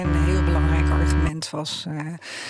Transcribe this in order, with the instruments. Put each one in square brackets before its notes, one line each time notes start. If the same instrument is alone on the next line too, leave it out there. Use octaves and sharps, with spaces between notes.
[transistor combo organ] D2